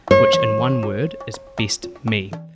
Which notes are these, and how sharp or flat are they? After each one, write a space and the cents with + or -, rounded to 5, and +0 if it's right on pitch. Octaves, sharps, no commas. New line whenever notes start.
C#5 -40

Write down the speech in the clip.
which in one word is Best Me,